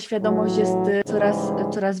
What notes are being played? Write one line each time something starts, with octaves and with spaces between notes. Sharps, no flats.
A1 A2 F#3
G#2 C#3 E3 G3 G#3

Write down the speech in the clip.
świadomość jest coraz, coraz